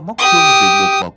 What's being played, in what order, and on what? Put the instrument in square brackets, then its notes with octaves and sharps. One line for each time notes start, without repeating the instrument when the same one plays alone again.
[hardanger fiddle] G4 D#6